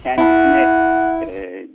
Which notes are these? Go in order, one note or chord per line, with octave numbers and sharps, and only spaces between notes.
E4 F#5 A5